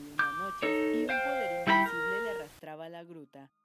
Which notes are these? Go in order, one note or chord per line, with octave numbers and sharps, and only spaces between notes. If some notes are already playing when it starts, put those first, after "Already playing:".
D6 G6
D#4 A4 C#5
C5 F5 G5
G3 E4 G5 A5 B5
A#4